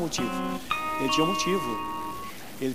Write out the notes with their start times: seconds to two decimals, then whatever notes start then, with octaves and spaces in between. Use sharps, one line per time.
0.18 F#3 C4
0.71 D#4 D#6 D#7
1.08 C#6 F7